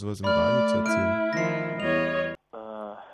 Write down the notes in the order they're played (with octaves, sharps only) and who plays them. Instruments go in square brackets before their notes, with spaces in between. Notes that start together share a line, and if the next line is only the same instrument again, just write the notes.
[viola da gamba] A3 [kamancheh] D5 [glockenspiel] B5 F6
[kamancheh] E4 [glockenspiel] F6 D7
[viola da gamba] D#3 F3 [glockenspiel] A#6 C7
[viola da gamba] E2 G3 [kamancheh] C#5 D#5 [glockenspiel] F7